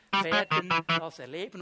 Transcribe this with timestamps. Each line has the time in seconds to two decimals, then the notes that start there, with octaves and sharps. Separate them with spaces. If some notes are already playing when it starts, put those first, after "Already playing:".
0.13 G3
0.33 G#3
0.52 D#3
0.71 E3
0.90 E3